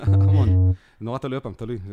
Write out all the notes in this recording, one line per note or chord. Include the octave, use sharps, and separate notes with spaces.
G2
F#2